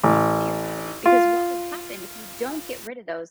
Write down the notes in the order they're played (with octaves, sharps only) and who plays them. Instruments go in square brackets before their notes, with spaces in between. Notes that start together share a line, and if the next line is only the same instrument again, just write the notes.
[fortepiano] A1
F4